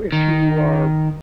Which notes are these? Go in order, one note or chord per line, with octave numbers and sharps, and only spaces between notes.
D#3